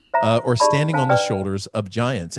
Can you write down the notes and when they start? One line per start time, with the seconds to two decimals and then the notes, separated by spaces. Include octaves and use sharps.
0.14 C5 E5 A#5
0.60 D#4 G4 G#4 D5 A5 B5
0.93 D4 C5 F5 G#5 A5
1.09 B4 D5 G5